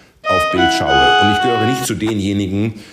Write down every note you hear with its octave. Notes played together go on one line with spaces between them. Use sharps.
D#5
E4 F#5
G#4 F#5
F#4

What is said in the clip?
auf Bild schaue. Und ich gehöre nicht zu denjenigen,